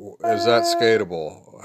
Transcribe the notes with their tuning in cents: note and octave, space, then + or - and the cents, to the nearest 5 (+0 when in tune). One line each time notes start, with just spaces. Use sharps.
F4 -35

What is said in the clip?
is that skatable?